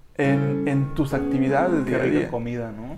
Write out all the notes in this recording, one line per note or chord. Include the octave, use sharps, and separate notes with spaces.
G3 C#4 E4 A4 C5
D#3
B3 C#4 G#4
G#3 C4 C#4
E2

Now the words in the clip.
en, en tus actividades Qué día a rica día. comida, ¿no?